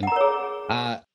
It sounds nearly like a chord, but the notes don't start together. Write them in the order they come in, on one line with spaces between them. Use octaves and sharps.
F#5 A#5 A#4 C#5 G#4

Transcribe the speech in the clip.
And uh,